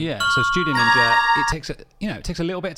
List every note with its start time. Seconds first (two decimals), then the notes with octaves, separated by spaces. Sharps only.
0.20 C#6 F6 F#7
0.75 A#5 D6 G#6 A#6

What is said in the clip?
Yeah, so Studio Ninja, it takes a you know it takes a little bit of